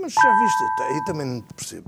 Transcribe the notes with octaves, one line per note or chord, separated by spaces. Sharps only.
A5 B5 G6